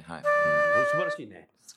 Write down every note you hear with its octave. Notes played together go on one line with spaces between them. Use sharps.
D5